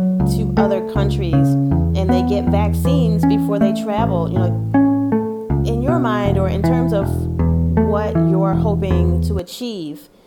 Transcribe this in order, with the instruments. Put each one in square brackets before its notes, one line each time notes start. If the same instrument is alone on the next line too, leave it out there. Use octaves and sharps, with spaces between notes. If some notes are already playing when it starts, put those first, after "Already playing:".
Already playing: [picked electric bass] F#3
C#2
A3
C#2
C#3
E2
B3
E2
E3
C#4
A3
A1
A2
C#4
A3
C#2
B2
E1
E3
E1
E2
A3
E3
E1
E2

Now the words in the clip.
to other countries and they get vaccines before they travel, you know, in your mind or in terms of what you're hoping to achieve